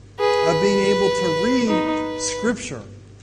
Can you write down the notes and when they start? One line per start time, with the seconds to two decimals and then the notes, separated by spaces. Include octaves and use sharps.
0.20 G#4 B4
1.69 D#4 B4